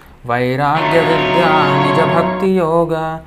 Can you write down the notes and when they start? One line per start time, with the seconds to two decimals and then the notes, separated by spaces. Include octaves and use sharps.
0.76 F#3 A3 D#4 F4 C#5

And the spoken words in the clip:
वैराग्य विद्या निज भक्ति योग